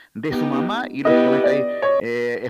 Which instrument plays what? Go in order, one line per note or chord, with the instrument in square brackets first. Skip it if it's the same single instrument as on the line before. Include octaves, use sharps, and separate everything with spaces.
[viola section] B3 D#4 G4
[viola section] B3 E4 G4 B4 [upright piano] D#5
[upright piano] D5
C#5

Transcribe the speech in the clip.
de su mamá y lógicamente ahí eh,